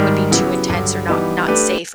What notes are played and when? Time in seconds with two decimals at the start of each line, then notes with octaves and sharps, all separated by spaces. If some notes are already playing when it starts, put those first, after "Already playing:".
Already playing: G#2 D#3 G3
0.31 C#3 F#3 B3 E4 G4
0.69 G2 D3 F#3
1.09 E3 G3 B3 D#4 G4
1.47 A3 D4 G4 B4